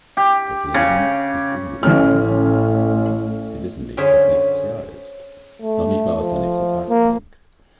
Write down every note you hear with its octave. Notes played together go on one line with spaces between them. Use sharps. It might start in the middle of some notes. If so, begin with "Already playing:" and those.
G4
C#3
A1 A2 C#4 F6
F#2 D3 C#4 G#4 C5 E5
A3
F3
A#3